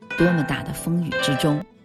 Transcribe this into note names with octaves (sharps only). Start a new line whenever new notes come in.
B4
C3 E3 A3 C5
C5
B2 G3 C4 D5
E5